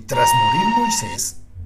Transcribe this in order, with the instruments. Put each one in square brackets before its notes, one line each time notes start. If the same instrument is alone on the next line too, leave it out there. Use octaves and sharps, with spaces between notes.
[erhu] A#5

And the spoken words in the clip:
tras morir Moisés,